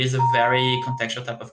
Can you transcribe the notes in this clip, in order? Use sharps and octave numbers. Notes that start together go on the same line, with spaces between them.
A#5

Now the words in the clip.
is a very contextual type of